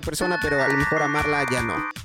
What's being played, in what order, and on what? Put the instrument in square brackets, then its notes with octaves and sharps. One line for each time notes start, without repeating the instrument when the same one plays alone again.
[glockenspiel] A5 C#6 F#6 A6
A6
A#6
A#5 D6 G6 B6
A#5 C#6 F#6 C7
D7
B5 D#6 G6
C6 D#6 G6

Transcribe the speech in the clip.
persona, pero a lo mejor amarla ya no.